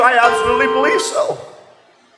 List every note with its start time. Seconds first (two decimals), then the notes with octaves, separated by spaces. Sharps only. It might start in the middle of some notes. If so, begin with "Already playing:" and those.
0.23 G4 A4 A#4 C6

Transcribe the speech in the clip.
I absolutely believe so.